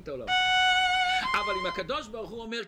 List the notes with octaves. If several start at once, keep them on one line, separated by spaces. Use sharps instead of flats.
F#5
C6